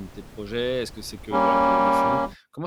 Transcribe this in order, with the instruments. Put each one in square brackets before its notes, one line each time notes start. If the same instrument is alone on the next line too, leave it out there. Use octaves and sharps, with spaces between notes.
[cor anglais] G3 [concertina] A#3 C#4